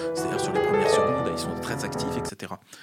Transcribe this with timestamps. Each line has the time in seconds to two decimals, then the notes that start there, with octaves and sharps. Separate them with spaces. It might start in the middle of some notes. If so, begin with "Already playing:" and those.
Already playing: G2 E3 B4
0.17 E3 F#4
0.36 G4
0.43 G2
0.55 G#4
0.68 G2
0.74 A4
0.85 D#5
0.93 E1 D5
1.19 E2
1.44 E1
1.69 C#3
1.95 E1